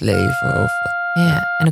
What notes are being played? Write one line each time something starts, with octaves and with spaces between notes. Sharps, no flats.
F5